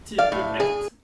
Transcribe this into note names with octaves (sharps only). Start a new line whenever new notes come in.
D5 F5
A2
G#4